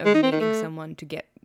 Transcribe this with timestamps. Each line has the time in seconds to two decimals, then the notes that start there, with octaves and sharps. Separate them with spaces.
0.06 G#3
0.14 D#4
0.23 C4
0.32 D#3
0.40 A3